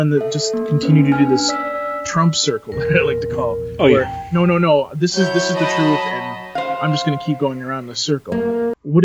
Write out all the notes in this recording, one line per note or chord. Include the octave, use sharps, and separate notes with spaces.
A4 E5
A#3
C#4 B4
D4 G#5 F6
D5 E6 B6
F1 A#1 E2 A#4
G5
F#3 E4 C#5 G6
D#5 A5 B5
C5 F5
A#3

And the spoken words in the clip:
in the, just continue to do this Trump circle that I like to call. Oh, where, yeah. No, no, no. This is this is the truth, and I'm just going to keep going around the circle. What